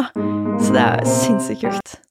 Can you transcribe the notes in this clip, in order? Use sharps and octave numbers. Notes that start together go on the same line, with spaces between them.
G#2 G#3
G#3
A#3
G#2 G#3
A#2 A#3
C3 C4
G3 G4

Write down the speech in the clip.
da. Så det er sinnssykt kult.